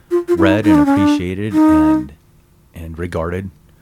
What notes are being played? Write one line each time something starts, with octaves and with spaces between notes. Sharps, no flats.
F4
F4
E4
D#4
D#4
D4
C#4
D4
D#4